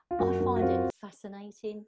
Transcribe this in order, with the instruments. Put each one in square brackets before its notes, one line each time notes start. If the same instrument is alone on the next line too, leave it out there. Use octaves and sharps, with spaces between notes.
[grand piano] F4
[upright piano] F#2 [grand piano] F#4
[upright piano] F#2 [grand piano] F#4
[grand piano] F#4
[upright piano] C4 [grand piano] F4